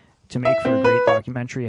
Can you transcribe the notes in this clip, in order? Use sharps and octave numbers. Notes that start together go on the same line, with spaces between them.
E5
C4
B4
C#5